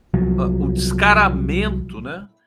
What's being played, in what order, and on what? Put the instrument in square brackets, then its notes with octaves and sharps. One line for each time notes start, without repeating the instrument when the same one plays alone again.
[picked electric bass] C2 F3 F#3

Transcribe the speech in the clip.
a, o descaramento, né?